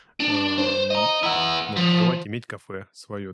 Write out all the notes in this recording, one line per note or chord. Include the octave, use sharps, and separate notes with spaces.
D4
C5
D#5 A#5
E4 F#5
F3